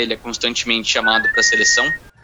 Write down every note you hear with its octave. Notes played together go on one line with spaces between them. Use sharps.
F#6
G#6
A6
A#6